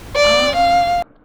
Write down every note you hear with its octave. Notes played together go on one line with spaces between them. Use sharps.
D5
F5